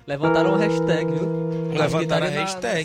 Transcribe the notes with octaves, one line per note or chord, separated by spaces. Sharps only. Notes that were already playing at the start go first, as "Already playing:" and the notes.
E3 A#4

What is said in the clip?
Levantaram uma hashtag, viu? Levantaram a hashtag.